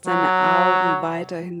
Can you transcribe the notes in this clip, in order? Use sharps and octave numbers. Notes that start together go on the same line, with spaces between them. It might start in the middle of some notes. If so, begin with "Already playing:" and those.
F#3